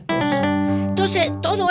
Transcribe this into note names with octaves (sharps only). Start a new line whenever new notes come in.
G3 E4
D4
C#4
G2 D4
G2
G2
G2